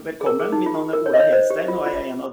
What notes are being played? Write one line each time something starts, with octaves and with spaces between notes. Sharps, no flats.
G#4
A#4
G#4
D#4
F4
A#4
C#5
D#5
C#5
C5
G4
F4
F4